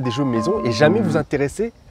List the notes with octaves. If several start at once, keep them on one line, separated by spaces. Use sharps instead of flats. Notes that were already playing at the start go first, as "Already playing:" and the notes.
G#5 C6
A3 D5 C6
A2
C4 D4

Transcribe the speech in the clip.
des jeux maison et jamais vous intéresser